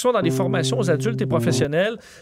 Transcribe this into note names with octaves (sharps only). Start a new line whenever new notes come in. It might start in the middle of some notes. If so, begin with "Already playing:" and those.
C3
A#2
C3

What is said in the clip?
sont dans des formations aux adultes et professionnels.